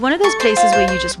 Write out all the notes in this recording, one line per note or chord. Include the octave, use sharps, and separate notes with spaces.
A4 C#6
C5 C6
F4
C5
C5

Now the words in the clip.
one of those places where you just